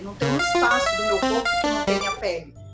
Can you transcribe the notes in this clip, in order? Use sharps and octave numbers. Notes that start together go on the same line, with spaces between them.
C#3
F5
F4
C#5
E5
C4
F5
D4
G3
D6